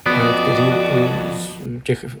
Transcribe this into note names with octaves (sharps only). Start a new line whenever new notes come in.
F3 B3 F#4 D5 D#5